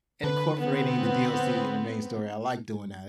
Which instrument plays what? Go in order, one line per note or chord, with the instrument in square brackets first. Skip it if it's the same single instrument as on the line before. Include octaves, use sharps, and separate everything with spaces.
[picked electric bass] D3 [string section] B4
[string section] B3 C4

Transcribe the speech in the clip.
incorporating the DLC in the main story. I like doing that.